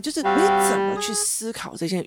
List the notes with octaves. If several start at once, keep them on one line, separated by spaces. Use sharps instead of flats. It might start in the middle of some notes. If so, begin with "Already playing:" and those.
G3 C4 F#4 F5
G#4